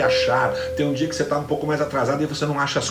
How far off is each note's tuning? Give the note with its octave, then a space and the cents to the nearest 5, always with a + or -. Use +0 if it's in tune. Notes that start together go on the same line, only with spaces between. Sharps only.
C5 -25
C5 -5